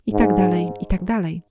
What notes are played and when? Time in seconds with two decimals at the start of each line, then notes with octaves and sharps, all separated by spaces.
0.11 G#2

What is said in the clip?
I tak dalej, i tak dalej.